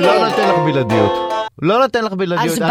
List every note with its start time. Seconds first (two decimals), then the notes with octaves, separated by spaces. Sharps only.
0.03 F#4 A4 D5
0.30 B3 G4 C#5
0.43 F4 A#4 C5 F5
0.90 A3 C4 F4 B4
1.30 A3